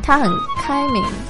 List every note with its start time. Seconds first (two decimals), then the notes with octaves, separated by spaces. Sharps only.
0.25 D#6
0.48 C#6
0.56 C6
0.64 A#5
0.72 C6